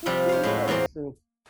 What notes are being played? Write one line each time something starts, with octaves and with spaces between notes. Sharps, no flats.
C3 F3 G3
C5 C#5 F5
A2 G#3 A3 F#4
E2 E3 A#3 C4 C5